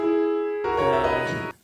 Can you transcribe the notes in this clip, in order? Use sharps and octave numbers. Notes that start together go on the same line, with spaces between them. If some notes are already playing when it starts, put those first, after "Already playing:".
Already playing: E4 G#4
F#4 A#4
A#4 C#5
E5
B4 D#5